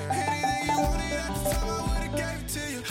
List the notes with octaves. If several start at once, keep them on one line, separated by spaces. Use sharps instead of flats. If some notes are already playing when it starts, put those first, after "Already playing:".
Already playing: G3
C4 G5
E3 A5
C4 G5
E3
A5
D4 G5
G3
D4
G3
C4 D5
G3 A4
C4
G3
D4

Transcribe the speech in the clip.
Anything you wanted at the time, I would've gave it to you.